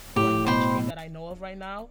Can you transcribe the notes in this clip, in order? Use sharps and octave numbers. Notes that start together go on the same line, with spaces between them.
A2 G4
B2 C5 G5 B5